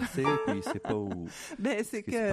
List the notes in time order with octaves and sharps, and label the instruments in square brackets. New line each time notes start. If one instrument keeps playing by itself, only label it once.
[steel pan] A4 G#5 A#5 D6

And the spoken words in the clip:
déplacer, puis il sait pas où ben, c'est que, que se